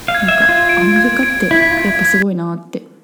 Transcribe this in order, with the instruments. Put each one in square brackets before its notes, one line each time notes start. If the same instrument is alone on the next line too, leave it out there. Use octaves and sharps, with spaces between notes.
[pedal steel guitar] F5
[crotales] G#6
[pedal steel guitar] E5
[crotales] G#6
[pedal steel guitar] F4
[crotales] D7
G#6
D7
[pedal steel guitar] E4 [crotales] B6
[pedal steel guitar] F4
[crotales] G#6
G#6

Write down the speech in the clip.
なんかアメリカってやっぱすごいなって